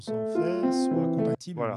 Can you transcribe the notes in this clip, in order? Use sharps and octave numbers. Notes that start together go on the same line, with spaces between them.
A3
F4
C4
E3
A3